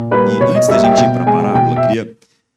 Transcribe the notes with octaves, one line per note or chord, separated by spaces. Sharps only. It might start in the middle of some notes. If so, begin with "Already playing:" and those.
Already playing: A#2
G3 A#3 B4
B2 C#5
D#5
G3 A#3 E5
G5
E5
B2 G5
G#3 G#5
B2 G5
E5